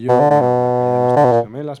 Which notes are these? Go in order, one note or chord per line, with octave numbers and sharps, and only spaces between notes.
B2
D3
D3
B2
D3
B2
A#2